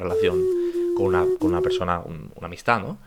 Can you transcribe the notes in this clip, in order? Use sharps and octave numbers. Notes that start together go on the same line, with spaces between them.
A4
F#4
F4
F4
F#4
D#4
F4
F#4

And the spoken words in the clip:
relación con una, con una persona, un- una amistad, ¿no?